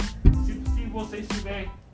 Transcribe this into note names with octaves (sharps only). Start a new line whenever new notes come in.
C4 D#4